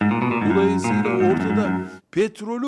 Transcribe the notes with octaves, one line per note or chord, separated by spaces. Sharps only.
G#2
A#2
B2
A#2
G#2
F#2
A#2
G#2
A#2
G#2
E2
F#2
G#2
F#2